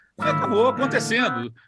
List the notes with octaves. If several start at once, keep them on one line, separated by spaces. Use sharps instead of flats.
G#2 F#3 A#3 E4
E2 A2 D3 A#3
B3 C4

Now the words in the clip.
e acabou acontecendo.